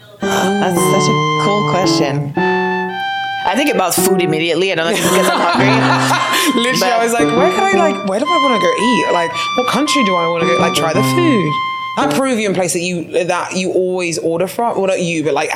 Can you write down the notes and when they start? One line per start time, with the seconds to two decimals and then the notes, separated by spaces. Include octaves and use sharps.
0.22 G3 G4 G5
0.76 F#3 F#4 C6
1.84 E3 E4
2.37 F#3 F#4 A5
2.91 G5
3.97 F#3 F#4
5.05 F#3 F#4 C6
5.54 B3
5.58 C3 C4 A5
6.12 C6
7.19 D3 D4 D6
7.37 F#3 F#4
7.55 A3 A4
7.72 G3 G4
8.27 C6
8.80 B5
9.34 D6
9.87 C6
10.41 F#3 F#4 D6
10.58 F#3 F#4
10.76 D3 D4
10.94 C3 C4 C6
11.48 C6
12.01 D3 D4